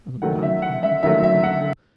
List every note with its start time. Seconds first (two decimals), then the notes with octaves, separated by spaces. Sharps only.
0.22 D#3 F#3 A3 F#5
0.43 E5
0.62 F#5
0.83 E5
1.03 D#3 F#3 A3 E5
1.24 E5
1.43 F#5